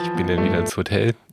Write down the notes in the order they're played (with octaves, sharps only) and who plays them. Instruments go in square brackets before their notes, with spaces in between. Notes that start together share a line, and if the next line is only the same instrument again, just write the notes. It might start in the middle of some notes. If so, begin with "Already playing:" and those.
Already playing: [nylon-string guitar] E3 [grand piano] F3
[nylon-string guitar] B3
[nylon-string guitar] G2 [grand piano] A3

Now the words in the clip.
Ich bin dann wieder ins Hotel,